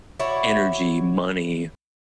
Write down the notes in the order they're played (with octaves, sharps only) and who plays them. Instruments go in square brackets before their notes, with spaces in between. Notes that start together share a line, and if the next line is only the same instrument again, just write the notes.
[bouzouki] E4 F#4 C#5 D5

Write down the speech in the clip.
energy, money,